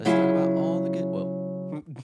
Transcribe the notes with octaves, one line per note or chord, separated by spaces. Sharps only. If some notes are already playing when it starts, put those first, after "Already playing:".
C#3 F#3 E4 F4 G#4